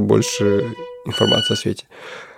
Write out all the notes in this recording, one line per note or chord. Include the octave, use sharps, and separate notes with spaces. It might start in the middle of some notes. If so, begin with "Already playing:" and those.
B4
F#6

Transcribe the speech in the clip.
больше информации о свете.